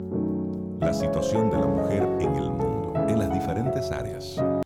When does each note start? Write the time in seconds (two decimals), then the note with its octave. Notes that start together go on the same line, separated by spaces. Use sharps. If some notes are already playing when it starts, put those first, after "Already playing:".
Already playing: F#2 F#3 A3
0.11 F#2 D#3 F#3 A3
0.82 F#2 C#3 E3 G#3 E5
1.00 C#5
1.17 C5
1.35 A4
1.53 F#2 C#3 E3 G#3 C#5
1.77 D#5
2.00 F#4
2.23 E2 C#3 E3 G#3 G#4
2.59 A4
2.94 E2 C#3 E3 G#3 E5
3.31 F#5
3.66 F#2 C#3 F#3 E5
4.37 F#2 C#3 F#3 D#5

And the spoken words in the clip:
la situación de la mujer en el mundo, en las diferentes áreas.